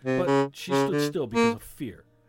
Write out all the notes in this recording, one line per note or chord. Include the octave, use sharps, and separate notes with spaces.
C3
C#3
C#3
D3
A#3